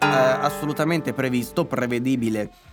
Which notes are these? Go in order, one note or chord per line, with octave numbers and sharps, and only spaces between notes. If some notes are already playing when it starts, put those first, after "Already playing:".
D3 G3 G#4 G5 A#5